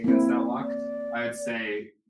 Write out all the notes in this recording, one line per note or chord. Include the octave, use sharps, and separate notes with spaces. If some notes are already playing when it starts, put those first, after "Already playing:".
A#3 C4 E4
D5